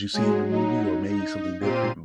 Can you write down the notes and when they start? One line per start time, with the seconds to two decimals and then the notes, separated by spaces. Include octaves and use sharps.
0.13 F#3 G#3 G#4
0.46 F#3 D#4
1.09 D#4
1.60 A#2 C4 F4 G4 C6 D#7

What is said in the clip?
you see it in the movie or maybe something different.